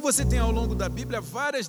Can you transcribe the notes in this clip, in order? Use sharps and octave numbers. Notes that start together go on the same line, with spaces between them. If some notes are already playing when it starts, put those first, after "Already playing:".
B1